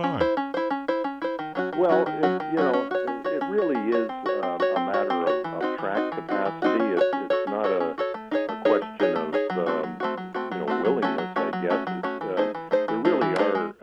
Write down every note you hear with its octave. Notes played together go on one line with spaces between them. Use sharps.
C#4
E4 C5
C#4
E4 C5
C#4
E4 C5
C#4
E4 C5
D#3
F#3 C#4 F#4
D#3
F#3 C#4 F#4
D#3
F#3 C#4 F#4
D#3
F#3 C#4 F#4
C#4
F#4 C#5
C#4
F#4 C#5
C#4
F#4 C#5
C#4
F#4 C#5
C4
F#4 C#5
C4
F#4 C#5
C4
F#4 C#5
C4
F#4 C#5
E3
C4 D#4 F#4
E3
C4 D#4 F#4
E3
C4 D#4 F#4
E3
C4 D#4 F#4
C#4
F#4 A4 C#5
C#4
F#4 A4 C#5
C#4
F#4 A4 C#5
C#4
F#4 A4 C#5
A3
D#4 G#4 C#5
A3
D#4 G#4 C#5
A3
D#4 G#4 C#5
A3
D#4 G#4 C#5
F#3
A3 C4 F#4
F#3
A3 C4 F#4
F#3
A3 C4 F#4
F#3
A3 C4 F#4
F#3
A3 C#4 F#4
F#3
A3 C#4 F#4
F#3
A3 C#4 F#4
F#3
A3 C#4 F#4
E3
A3 D#4 G#4 C5
E3
A3 D#4 G#4 C5
E3
A3 D#4 G#4 C5
E3
A3 D#4 G#4 C5
G#3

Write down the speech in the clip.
on? Well, it you know it really is uh, a matter of, of track capacity. It's it's not a a question of um, you know willingness, I guess. It, uh, there really are